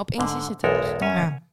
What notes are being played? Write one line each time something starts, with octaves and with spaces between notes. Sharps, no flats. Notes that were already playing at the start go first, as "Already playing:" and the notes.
G#2 D3
B1 E2 G#3 A4 A#4
F#2 C#4 C#5 G#5